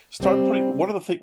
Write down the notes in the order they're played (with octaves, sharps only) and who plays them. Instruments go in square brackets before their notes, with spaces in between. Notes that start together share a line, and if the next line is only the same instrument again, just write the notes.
[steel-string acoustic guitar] C3 G3 C4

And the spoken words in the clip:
Start putting. What are the things?